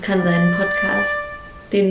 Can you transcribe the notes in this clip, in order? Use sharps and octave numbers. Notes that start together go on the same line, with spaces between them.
D5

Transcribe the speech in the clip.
kann sein ein Podcast, den